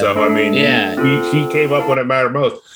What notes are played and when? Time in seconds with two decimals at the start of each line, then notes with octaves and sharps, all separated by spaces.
0.15 A3 D4 A4
0.97 C4 F4 A4
1.79 E4 A#4 F5 A5